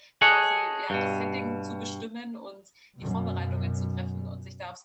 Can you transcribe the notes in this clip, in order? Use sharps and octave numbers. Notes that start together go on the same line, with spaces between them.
G#4 A4 C#5 D#5 F#5
G2 B2
F#2 B2